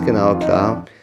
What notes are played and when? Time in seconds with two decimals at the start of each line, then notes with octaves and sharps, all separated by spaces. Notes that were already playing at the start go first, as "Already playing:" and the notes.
Already playing: F2 D#3
0.34 F4
0.41 D#4
0.60 D4